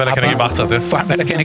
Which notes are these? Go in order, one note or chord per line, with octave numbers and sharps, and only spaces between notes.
F#2
C3
B2
E2
F3